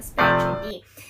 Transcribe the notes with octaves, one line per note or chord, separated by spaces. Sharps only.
C3 F3 A3 C4 D5